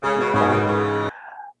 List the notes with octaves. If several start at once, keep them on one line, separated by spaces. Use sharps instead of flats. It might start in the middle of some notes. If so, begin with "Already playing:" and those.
C#3 G#3
B2
G#2 C#3
B2 D#3
C#3 E3 G#3